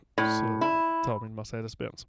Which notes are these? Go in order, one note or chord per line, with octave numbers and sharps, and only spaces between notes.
A2
E4